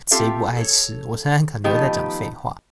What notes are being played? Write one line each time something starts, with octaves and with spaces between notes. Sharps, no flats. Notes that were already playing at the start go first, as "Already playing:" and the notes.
C4 F4 G4 A4 E5 F5
A4 C#5
D#3 F3 A3 B3 D#4 G4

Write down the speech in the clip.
谁不爱吃？我现在感觉都在讲废话。